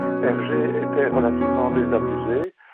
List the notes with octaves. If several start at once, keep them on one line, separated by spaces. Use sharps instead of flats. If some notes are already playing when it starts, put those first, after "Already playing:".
Already playing: B2 F#3 C#4
B2
B2
C#4
E2
C#4
E2
B2